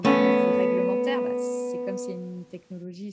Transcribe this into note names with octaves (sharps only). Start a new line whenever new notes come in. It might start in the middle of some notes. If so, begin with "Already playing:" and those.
A3 B3 C#4